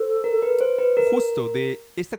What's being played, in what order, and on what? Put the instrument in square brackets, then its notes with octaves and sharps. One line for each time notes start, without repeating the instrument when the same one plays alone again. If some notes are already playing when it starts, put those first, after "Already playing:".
Already playing: [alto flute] A4 [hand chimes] C5
[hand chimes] A#4
B4
C5
B4
A#4